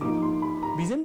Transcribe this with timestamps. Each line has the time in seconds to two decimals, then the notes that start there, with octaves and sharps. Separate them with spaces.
0.01 G#2 F3 A#3 D#4 D6
0.22 C6
0.42 B5
0.63 A#5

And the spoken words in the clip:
değil. Bizim